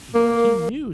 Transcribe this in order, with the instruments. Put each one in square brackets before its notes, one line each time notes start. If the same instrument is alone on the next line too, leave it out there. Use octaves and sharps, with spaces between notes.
[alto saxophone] A#3